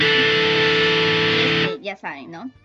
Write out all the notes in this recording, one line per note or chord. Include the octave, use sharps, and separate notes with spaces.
E3 D4 A4